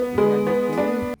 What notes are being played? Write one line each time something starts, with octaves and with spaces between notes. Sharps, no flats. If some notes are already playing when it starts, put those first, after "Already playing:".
Already playing: B3
G#3
B3
D4